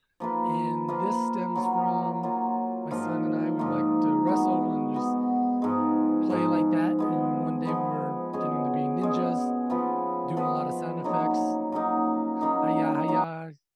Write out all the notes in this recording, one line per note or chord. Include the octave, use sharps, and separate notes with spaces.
F3 A#3 F4 B4
F3 A#3 F4 B4
F#3 A#3 F4
F#3 A#3 F4
G#2 F3 A#3 F4
G#2 F3 A#3 F4
G#3 B3 F#4
G#3 B3 F#4
G#2 F3 G#3
G#2 F3 G#3
F3 G#3 B3
F3 G#3 B3
B2 G#3 C#4 G#4
B2 G#3 C#4 G#4
F3 B3 F4 B4
F3 B3 F4 B4
C#3 F#3 A#3 D#4
C#3 F#3 A#3 D#4
C#3 F#3 A#3 D#4
C#3 F#3 A#3 D#4